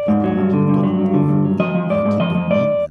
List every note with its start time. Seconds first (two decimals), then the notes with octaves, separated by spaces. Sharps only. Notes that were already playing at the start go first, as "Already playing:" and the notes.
Already playing: D5
0.08 G#2
0.24 F#3
0.38 G2
0.53 D3
0.69 G2
0.83 F#3
0.99 G2
1.14 D3
1.29 G2
1.45 F#3
1.60 F3 D#5
1.75 F3
1.90 G#2 D5
2.05 G#2
2.20 F3 D#5
2.35 F3
2.50 G#2 D5